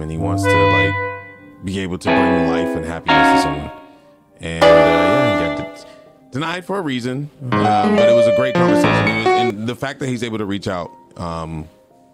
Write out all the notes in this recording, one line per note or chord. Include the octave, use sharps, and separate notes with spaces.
G2
B4
C4 E4 G#4 B4 C#5 A5
C#4 D#4 F#4 C#5 F5 A#5
E3 D4 G#4 D5
G#2
F#5
G#3
D5
F3
D4
A1
C#7
F#4